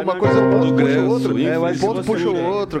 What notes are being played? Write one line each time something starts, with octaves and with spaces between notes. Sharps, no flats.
C3 A#4